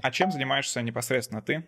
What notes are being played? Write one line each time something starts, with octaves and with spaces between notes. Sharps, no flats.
F#5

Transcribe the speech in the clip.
А чем занимаешься непосредственно ты?